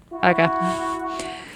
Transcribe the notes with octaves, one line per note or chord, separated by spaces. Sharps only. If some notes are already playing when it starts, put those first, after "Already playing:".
E4 F#4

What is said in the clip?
äge.